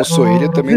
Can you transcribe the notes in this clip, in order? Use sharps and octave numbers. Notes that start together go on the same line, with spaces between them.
E3
F3
E3
E3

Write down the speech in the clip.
eu sou ele, eu também